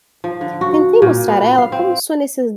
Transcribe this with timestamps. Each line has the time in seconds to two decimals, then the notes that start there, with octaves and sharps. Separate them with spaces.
0.24 F3
0.41 D3
0.61 F#4
1.02 A#2
1.28 B3
1.58 F5
1.72 C4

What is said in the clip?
Tentei mostrar a ela como sua